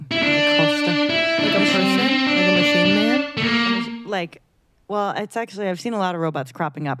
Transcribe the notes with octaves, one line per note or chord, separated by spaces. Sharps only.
E4
D4
E4
D4
E4
D4
C4
C4
D4
D4
D4
A3
A#3